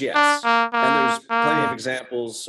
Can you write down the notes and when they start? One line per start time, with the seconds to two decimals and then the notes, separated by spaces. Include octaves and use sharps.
0.15 D4
0.44 A#3
0.73 A#3
1.30 A#3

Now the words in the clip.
yes, and there's plenty yeah. of examples